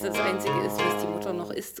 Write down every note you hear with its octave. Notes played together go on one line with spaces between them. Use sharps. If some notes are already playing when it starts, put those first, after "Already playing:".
Already playing: G#2
A#3 F4 G#4
C#3
A#3 F4 G#4